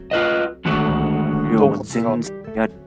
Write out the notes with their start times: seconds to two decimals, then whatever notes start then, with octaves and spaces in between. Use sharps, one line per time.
0.11 F4 B4 D#5
0.65 D3 D#3 G#3 A3 F#4